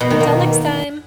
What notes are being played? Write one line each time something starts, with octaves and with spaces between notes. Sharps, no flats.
B2
D#3
A#3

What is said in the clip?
Until next time.